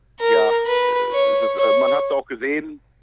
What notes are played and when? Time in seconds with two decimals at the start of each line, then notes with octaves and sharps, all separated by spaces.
0.20 A#4
0.66 B4
1.12 C#5
1.58 C#5